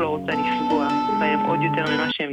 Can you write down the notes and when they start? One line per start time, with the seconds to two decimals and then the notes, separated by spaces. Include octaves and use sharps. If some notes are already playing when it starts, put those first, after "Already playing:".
Already playing: F#2 C#3
0.31 B3 A4
0.51 A4
0.70 D4 A4
0.89 A4
1.09 G#3
1.47 D3
1.86 B3 B4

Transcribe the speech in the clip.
לא רוצה לפגוע בהם עוד יותר ממה שהם